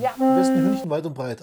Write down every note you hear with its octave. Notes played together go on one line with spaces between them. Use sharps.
C4